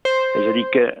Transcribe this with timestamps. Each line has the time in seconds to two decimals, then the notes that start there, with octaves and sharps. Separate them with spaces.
0.05 C5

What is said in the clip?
És a dir, que